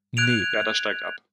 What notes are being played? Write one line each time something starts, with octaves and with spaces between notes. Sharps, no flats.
F#6 G#6 D7 F7